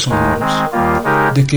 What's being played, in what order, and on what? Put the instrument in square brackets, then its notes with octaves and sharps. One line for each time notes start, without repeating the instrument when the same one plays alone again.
[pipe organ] D#2 D#3 G#3 D#4
D#3 G#3 C4
D#2 D#3 G3 A#3 F4
C#3 G#3 D#4 G4 A#4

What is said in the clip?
sonoros. De que